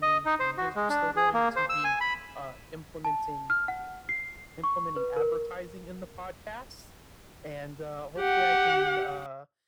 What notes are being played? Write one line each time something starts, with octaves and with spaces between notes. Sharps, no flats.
D#5
D#4
C5
F#4
G#3
D4
G#4
A#3
C5
E6
G#5
B5
A5
F6
F#5
C7
C#6
B4
A#4
G4 F#5